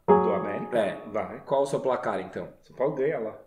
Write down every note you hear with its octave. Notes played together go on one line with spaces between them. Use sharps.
F#3 G#4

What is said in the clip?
Do América? É. Vai. Qual o seu placar então? São Paulo ganha lá.